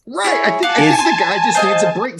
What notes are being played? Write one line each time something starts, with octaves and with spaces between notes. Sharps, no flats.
E4 G#4 C#5
F5 F#5 G#5 A5 D6
C6
C5 D#5 F5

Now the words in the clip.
Right. I think I Is- think the guy just needs a break.